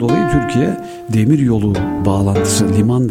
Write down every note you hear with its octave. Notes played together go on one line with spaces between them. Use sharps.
F4
E2 D4
G2 A3 F5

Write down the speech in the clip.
dolayı Türkiye demir yolu bağlantısı, liman